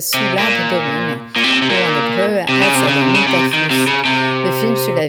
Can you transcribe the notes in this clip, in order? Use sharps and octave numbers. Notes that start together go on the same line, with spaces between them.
C3
A#2
A#2
C3
C3
A#2
C3
C#3
C3
C#3
C3
C#3
C3
D#3
C3
C#3
C3